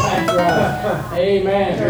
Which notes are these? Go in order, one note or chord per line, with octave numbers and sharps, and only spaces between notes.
E4
E5
D#4
F#5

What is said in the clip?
That's right. Amen.